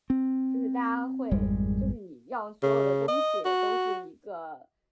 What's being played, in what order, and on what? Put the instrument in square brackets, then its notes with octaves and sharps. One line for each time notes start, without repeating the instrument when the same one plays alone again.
[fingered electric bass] C4
G#1 F2 G3 G#3
[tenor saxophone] C#3
D#5
F#4